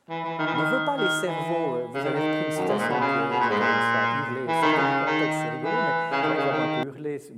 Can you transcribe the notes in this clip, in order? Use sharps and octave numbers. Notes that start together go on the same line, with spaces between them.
E3
E3
D#3
E3
D#3
D#3
E3
C#3
D#3
D#3
F#2
G#2
A#2
B2
C#3
B2
A#2
G#2
A#2
E3
D#3
D#3
C#3
D#3
E3
C#3
D#3
C#3
D#3